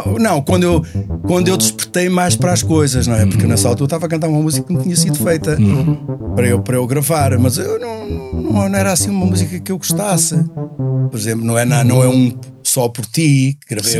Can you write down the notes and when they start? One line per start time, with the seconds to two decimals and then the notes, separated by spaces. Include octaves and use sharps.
0.05 G2
0.49 G2
0.72 E2
0.95 G2
1.10 E2
1.24 G2
1.40 A2
2.29 A2
2.39 C3
2.52 A2
2.63 G2
2.74 G2
2.97 E2
3.18 G2
3.34 A2
3.41 G2
4.53 C3
4.74 C3
4.97 E3
5.08 D3
5.20 A2
5.30 G2
5.41 G2
5.53 E2
5.64 G2
5.71 D3
5.76 C3
5.87 D3
6.08 C3
6.20 A2
6.27 E2
6.32 G2
7.20 G2
8.10 E2
8.33 E2
8.50 A2
8.55 G2
8.77 G2
9.00 G2
9.22 G2
9.90 E3
10.11 E3
10.34 E3
10.57 D3
10.79 C3
11.69 D3
11.77 C3
11.86 A2
11.94 C3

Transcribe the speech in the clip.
Não, quando eu, quando eu despertei mais para as coisas, não é? Porque Uhum. nessa altura eu estava a cantar uma música que não tinha sido feita Uhum. para, eu, para eu gravar, mas eu não, não, não, era assim uma música que eu gostasse. Por exemplo, não é, não é um só por ti, que gravei Sim.